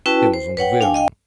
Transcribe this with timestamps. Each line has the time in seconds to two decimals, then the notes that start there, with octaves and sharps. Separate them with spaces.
0.06 C#4 E4 F#4 B4 G5 A5
0.34 C5
0.57 B4 C#5 F#5 G5
0.81 D4 F5 G5 G#5
0.94 D#5 F5 G5